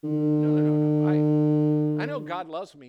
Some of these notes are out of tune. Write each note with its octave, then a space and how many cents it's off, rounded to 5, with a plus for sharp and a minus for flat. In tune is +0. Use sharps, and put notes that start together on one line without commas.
D3 +45